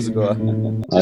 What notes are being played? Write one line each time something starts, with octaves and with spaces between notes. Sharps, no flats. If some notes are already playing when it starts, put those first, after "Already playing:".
Already playing: A#2
A2
A2